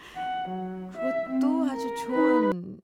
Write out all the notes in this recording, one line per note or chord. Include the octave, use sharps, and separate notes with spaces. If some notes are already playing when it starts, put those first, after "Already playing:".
F#5
F#3
E5
C4
A#4
D#4 B4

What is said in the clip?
그것도 아주 좋은